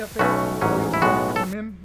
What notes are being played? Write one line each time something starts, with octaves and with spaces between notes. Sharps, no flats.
B1 B2 A3 C#4 F#4
A1 G#2 F#3 C#4
E4
B1 A2 G#3 B3 F#4
A4